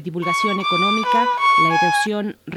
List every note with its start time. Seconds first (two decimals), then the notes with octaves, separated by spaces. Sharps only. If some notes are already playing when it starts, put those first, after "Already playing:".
0.25 C#6
0.61 D6
1.06 B4
1.40 C#6
1.71 G#5